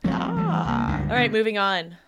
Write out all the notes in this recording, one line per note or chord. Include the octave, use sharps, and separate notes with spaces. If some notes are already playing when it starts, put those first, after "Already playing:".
F3 F#3 A3 C4
E3 G3 A3
C2 A#3
C#2 G2 D3 D#3
B2 D3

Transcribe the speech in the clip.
Yeah. All right, moving on.